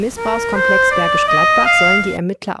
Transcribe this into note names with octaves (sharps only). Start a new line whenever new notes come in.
A#4
C5
D5
D#5
F5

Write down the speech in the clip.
Missbrauchskomplex Bergisch Gladbach sollen die Ermittler